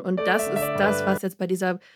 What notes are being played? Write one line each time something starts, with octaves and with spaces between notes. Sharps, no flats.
A3 D5
E5
D3
E5
D5
G2
B4